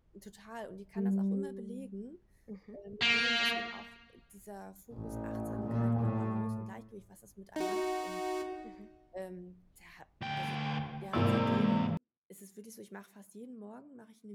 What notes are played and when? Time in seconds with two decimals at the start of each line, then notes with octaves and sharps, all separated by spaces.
0.96 G3
3.02 A#3
4.93 A1
5.67 A#2
6.00 A2
7.56 D#4 F#4
10.21 D2 G5
11.13 G#1 C3 E3 G#3 A#3 D5 E6